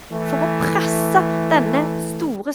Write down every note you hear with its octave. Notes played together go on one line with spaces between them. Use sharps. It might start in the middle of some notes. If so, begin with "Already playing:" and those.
E3 A3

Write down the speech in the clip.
for å presse denne store